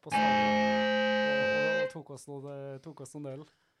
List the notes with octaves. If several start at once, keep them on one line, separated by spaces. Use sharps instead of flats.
C5 G#5